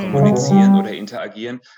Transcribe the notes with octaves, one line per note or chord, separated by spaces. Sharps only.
C#3
G#3
B2
C#3
G3